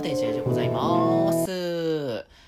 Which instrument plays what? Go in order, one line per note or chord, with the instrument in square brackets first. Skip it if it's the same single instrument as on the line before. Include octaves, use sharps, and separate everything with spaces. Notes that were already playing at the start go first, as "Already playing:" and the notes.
Already playing: [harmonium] D3
[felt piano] C5
A4
[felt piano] B2 [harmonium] E3
[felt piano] B2
[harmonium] E3 [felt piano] A3